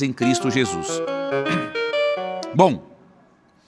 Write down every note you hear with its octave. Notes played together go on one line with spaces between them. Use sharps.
F4
G3
G4
E3
C#4
C#3
D#4
A#4
D5
F#3
E4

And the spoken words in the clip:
em Cristo Jesus. Bom,